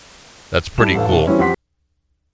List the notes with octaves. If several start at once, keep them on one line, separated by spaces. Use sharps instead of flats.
G3 E4 A5 E7
A1 A4 F5
D#1 A5
E3 F#3 G3 C4 C#4 E4
F2 G4 F#5 C6 B6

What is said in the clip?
That's pretty cool.